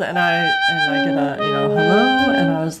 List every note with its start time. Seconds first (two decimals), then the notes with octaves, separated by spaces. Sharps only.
0.14 G5
0.88 C#4
1.38 G#3 D#5
1.75 G5
2.19 C#4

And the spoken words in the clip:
and I and I get a you know hello and I was